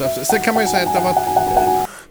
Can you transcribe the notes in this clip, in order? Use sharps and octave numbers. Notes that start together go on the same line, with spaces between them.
E5
F#5
F#5
G#5
F#5
G#5
F#5
G#5
F#5
G#5
F#5
G#5
F#5
G#5